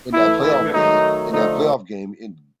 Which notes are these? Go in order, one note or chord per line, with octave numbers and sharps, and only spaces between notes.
A2 E3 A3 E4
E4
D#3 F#3 A3 D#4
D3 F3 A3 D#4